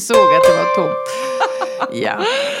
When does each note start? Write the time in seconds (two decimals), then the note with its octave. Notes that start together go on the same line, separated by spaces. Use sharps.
0.14 C5
0.43 C5 D5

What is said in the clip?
såg att det var tomt. Ja.